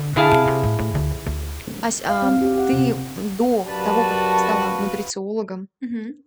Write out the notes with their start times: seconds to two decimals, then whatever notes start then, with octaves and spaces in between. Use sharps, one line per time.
0.17 E4 G#4 F5 A5
2.09 F5
2.22 C4
2.41 G4
2.58 F#5
2.73 C3
3.66 F#2 F#4 G4 B4 D5 F5 A5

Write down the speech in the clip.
Ась, а ты до того, как стала нутрициологом, Мгм.